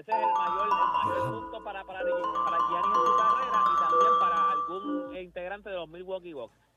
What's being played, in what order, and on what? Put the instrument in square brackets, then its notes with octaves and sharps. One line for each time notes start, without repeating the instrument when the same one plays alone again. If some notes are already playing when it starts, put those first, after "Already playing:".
[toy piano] F4 C5 A5
B5
D6
E6
D6
B5
C6
B5
E4 A4 C5
E4 A4 C5
B5
C6
D6
D6
C6
B5
D6
F4 B4 C6
D6
D6
C6
C6
D6
E6
D6
F4 D6
B4
D6
E6
D6
D6
D4 F4 C5